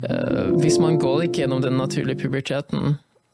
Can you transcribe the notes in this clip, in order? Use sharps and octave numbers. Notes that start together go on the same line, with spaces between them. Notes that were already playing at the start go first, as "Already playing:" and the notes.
Already playing: B2
B3 D4
G3 C4 E4
D4 F4
G3 F4 A4
C3
D3
G3